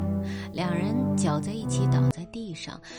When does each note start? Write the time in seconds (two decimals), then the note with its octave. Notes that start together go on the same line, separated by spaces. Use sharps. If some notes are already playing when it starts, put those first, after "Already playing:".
Already playing: F#2 E3 G3
0.54 G2 D3 G3
1.60 C2 C3 E3 B3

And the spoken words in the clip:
两人搅在一起，倒在地上，